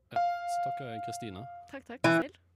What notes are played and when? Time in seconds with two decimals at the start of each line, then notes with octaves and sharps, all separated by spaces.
0.16 F5
2.04 E3 E4